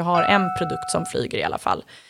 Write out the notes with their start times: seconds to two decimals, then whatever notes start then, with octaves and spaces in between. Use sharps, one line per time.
0.15 F#5 E6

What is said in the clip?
har en produkt som flyger i alla fall?